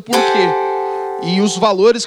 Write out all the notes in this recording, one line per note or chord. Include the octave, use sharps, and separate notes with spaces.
G4 A4 C5 F#5 G#5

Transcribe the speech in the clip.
porquê. E os valores